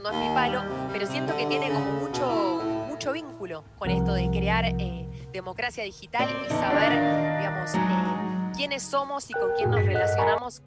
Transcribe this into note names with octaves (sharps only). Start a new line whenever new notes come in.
D#2
G3
C3
G3
C3
D3
D3
C#3
B2
E4
A2
C2 C3 F3 A#4 F#5
C4 D5
E2 D3 D#4
D4 D#5
D#3 F5
F#3 G#3 D#4
A#4 G5 F#6
A2 F#4 G#4
G2 B6
A4 D#5 F#5 F#6
A#4 G#5 A#5 B5 C#6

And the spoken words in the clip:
no es mi palo, pero siento que tiene como mucho, mucho vínculo con esto de crear democracia digital y saber, digamos, quiénes somos y con quién nos relacionamos